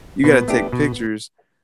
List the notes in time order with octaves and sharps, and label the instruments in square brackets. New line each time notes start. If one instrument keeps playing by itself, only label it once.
[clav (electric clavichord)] B2 [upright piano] B3
[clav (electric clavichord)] A3 D4 G4
B2